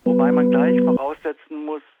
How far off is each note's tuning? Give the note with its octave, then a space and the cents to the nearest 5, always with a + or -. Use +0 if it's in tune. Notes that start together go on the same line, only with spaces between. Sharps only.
G3 -45 B3 +0 B4 +0